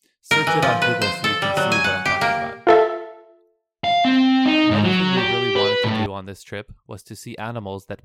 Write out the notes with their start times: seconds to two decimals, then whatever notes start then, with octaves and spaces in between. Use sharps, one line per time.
0.31 A#4
0.47 E3
0.62 F3
0.82 B4
1.02 C5
1.24 A4
1.42 G3
1.57 F#3
1.72 G#5
1.84 F#5
2.05 G4
2.21 A#3
2.67 F4 A4 E5
3.84 F5
4.05 C4
4.46 D#4
4.71 G#2
4.84 F#3
5.17 G4
5.56 B4
5.83 A2